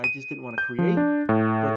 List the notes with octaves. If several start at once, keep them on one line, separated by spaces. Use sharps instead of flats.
D#7
G6
F3
D4
A2